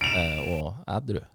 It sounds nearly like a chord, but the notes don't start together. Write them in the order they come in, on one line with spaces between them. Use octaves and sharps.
D7 F7 E7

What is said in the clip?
og edru.